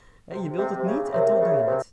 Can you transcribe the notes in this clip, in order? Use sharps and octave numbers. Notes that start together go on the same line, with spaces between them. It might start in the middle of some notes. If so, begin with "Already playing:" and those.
C3
C3
C#3
C3 A#4 C#5 E5
C#3
C3